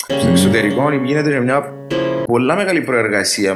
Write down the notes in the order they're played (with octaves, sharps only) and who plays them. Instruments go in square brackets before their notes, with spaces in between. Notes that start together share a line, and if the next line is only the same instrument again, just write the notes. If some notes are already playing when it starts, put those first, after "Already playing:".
[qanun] C#3 G3 A#3 C#4
C#4
C#4
C#3 F3 A#3 E4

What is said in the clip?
Στο εξωτερικό γίνεται και μια πολλά μεγάλη προεργασία.